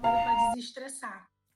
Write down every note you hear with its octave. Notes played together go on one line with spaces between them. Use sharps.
F5 A#5